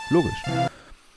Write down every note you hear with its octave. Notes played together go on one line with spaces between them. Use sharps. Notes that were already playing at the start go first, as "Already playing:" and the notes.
Already playing: A5
C3 E3 F5